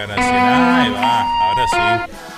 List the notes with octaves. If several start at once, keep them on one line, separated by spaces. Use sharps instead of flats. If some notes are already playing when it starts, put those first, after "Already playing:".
B3
A#5
F4